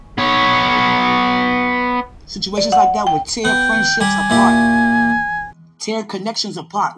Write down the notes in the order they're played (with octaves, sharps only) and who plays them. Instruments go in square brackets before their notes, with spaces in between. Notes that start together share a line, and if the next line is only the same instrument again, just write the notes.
[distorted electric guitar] B3 C#5
[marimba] D5
F#5
G5
[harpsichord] B3 [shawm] G5
[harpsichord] G3 G4 [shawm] G#5
[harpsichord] A#2 E4 G4